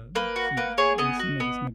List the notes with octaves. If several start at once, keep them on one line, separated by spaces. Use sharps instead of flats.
A#3 B4
F#4
A#3 B4
G#4 C#5
B3 D#5
F#4
B3